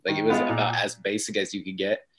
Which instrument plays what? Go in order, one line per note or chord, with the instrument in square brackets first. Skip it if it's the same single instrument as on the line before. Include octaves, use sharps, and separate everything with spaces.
[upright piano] D#3
G#3 B3 F4
A#2